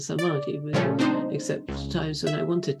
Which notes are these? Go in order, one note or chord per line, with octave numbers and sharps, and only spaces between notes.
D5
A#2 C#3 F3 G3 A3 C#4
C4 D4 D#4 C5
C#2
E5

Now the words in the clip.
Samadhi, with, except times when I wanted